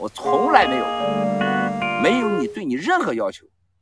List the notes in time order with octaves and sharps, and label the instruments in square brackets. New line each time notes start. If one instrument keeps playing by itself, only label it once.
[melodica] A#3 [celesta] G#4 F#5 C6
[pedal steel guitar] G#4 [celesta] D#5
[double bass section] D3 G3 A3 [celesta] D5
[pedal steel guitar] B3 F#4
[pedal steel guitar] F4 [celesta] D7
[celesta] G#4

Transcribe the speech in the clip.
我从来没有过，没有你对你任何要求，